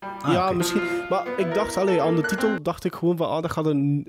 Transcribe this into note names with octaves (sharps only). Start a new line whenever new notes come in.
G3
D#6
F3
F4
B3
E4
A#4
A4
A#3
F#6
C4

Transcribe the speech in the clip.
Ah, ja, misschien. Maar ik dacht, allee, aan de titel dacht ik gewoon van, ah, dat gaat een,